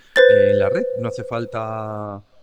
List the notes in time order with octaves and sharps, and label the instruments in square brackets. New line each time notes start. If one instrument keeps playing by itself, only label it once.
[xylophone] B4 C5 A6